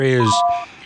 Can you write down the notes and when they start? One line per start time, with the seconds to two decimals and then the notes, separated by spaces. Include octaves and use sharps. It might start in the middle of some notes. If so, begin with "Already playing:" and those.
0.20 B5
0.26 D6
0.32 F5